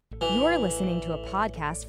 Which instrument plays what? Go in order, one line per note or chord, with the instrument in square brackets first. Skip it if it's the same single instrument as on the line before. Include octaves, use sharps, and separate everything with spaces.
[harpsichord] E3